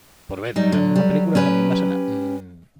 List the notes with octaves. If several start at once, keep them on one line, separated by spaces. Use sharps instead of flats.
F#3 G3 D#4
D3
G3
C#4 G4 B4